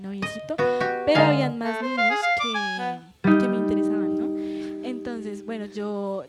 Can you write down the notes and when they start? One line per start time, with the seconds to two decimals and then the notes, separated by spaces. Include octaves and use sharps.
0.22 D#5
0.58 B3 F#4
0.80 F#4 G4
1.15 D3 G#3 F5 A5
1.62 A3
1.82 C5
1.98 F5
2.10 G#4
2.23 F5
2.40 D6
2.55 G#5
2.79 B3
3.24 G3 D#4